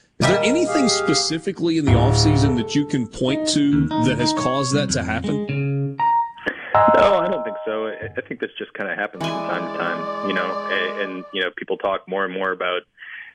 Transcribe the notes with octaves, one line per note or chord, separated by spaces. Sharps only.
A#2 G3 A#4 D#5 E5
G4 G#4 F5
D1
A4
D#4
D#2
D#4
D2
D#4
C#5
C2
F2
G#3
C#3
A#5
D#5 F#5 G#5 A#5 C6 E6
E3 G#3 D5 G#5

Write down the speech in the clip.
Is there anything specifically in the offseason that you can point to that has caused that to happen? No, I don't think so. I think this just kind of happens from time to time, you know. And, you know, people talk more and more about